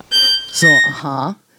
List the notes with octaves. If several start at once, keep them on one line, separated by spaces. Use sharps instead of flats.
G6
A#6